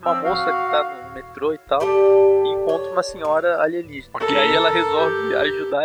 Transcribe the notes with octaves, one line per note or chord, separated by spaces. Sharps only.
C#3 F3 C4 E6
F#4 F5
G3 G4 A4 A5
C#5
F5
A4 A#4
G4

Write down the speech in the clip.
uma moça que está no, no metrô e tal. e encontra uma senhora alienígena. Ok. E aí ela resolve ajudar